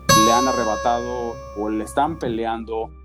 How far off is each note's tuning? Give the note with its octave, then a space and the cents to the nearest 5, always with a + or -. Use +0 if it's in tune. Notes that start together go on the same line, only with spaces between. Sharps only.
C#5 -15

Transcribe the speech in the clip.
le han arrebatado o le están peleando